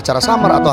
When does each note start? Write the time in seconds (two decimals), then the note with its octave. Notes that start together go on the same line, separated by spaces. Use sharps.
0.23 B3 F#5
0.41 E3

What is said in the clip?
acara summer atau